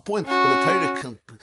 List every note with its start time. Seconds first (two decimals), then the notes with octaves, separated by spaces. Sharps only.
0.25 C#4 F#4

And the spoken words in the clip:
point, but the Torah con-